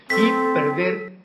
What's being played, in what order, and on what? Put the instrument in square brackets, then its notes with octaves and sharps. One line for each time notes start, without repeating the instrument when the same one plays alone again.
[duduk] C4 [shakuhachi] A4 [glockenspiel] B6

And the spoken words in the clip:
y perder